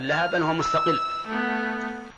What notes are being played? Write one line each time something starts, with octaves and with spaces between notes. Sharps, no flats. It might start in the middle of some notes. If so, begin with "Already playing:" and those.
F6
E6
A3 B3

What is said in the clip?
لها بل هو مستقل.